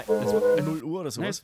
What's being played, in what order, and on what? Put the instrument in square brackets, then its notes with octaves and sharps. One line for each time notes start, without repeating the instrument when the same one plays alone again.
[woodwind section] G#2 G#3 [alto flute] A4
[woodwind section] G#2 G#3 [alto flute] B4
[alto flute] A4
[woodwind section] G#2 G#3 [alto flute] B4
[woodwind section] F#3